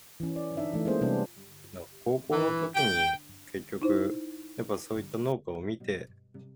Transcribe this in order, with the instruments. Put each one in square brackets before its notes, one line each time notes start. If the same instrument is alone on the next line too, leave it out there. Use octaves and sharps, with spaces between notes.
[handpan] E3 C#4
D5
D4 D#4 E5
E3 A3
G#3 A#3 C#4 G#4 C5
C3 G3 B3 D4
[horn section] E3
G5
[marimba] D#4 E4 C5